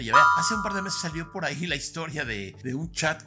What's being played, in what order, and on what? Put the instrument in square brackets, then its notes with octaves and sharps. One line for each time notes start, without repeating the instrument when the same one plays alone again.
[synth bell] B5 D6 D#6 F6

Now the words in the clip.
Ya vea, hace un par de meses salió por ahí la historia de, un chat